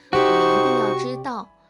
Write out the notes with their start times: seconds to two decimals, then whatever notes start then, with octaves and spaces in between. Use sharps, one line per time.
0.13 C3 D#4 F#4 G4 C5 C#6